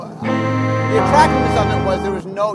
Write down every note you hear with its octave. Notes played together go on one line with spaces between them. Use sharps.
A2 D#3 C4
D#2 G#2 F#3 G5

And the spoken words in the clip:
Uh, the attractiveness of it was there was no.